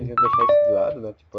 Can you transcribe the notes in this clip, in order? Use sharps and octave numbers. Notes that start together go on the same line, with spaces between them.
E6
C#6
D6
C#6
D5